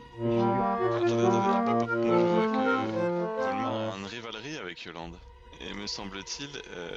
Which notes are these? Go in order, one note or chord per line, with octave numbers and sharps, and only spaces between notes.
A#2
G3
A#3
A#2 F#4
A#2 F4
G3 F#4
A#3 G4
A#2 G#4
A#2 A#4
F3 A4
A3
A4
C4
A#4
A2
F3 C5
A3
C4 C5
A2